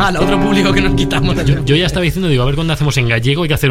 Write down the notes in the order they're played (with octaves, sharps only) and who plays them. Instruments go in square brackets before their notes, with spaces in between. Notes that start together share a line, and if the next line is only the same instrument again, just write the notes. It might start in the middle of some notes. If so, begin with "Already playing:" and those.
[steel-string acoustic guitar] C#3 G3 F#4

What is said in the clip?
Al otro público que nos quitamos. Yo, yo ya estaba diciendo, digo, a ver cuándo hacemos en gallego, hay que hacer